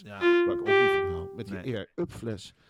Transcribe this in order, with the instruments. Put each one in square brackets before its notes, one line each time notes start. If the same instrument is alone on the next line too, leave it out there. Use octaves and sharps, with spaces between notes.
[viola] F4
G4